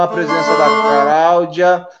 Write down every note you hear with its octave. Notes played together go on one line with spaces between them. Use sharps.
A3
D4 C6
A3
A3
A3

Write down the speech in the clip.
à presença da Cláudia,